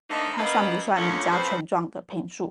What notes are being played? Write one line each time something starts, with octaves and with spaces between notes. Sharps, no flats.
D3 A3 A#3 C4 D#4
F#2 A#3 B3 B4 D#5 F5
D2 A#2 C#4
F2 C#3 B4 C5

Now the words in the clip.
它算不算你家全幢的坪数？